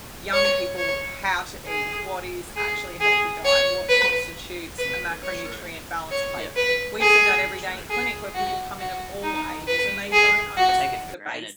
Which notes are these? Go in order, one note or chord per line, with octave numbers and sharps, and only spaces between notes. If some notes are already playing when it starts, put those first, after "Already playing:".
C#5
C#5
G#4
G#4
G#4
C#5
B4
B4
C#5
C#5
B4
G#4
G#4
F#4
F#4
D#4
B4
G#4
F#4